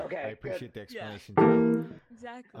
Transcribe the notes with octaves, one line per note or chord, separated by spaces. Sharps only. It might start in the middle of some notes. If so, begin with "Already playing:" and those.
E3 A#3 G4 A4